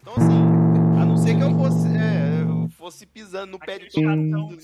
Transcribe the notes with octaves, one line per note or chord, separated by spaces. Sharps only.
A#2 E3
D#3